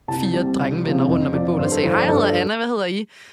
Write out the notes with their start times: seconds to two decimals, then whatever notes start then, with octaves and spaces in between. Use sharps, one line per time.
0.08 C2 A5
0.33 C3 G3
0.58 C2
0.84 C3 F3
1.08 F2
1.34 F3 D5
1.58 G2 C5
1.72 A4
1.84 F3 C5
1.96 D5
2.08 G2 A4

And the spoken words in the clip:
fire drengevenner rundt om et bål og sagde, hej, jeg hedder Anna, hvad hedder I?